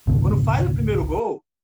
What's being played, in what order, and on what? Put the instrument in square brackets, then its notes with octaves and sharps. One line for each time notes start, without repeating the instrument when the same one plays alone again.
[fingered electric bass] G#1 C#2 B2 D3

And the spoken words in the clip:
Quando faz o primeiro gol,